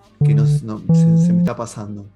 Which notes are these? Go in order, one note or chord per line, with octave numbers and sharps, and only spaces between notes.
D3
E3
F3